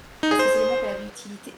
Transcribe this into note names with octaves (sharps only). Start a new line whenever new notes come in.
D#4
G#4
C5